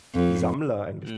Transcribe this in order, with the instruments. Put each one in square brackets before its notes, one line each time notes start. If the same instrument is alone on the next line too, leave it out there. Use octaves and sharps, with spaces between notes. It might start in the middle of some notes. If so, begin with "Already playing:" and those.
[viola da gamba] F2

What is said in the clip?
die Sammler eigentlich mm.